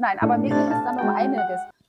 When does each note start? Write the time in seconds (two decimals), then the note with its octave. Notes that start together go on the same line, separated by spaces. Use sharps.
0.22 A2 D4 A4
0.51 A3 C4 D4 G4 A6
0.68 F5 A5
0.99 G#3 F#4 G5
1.38 F#5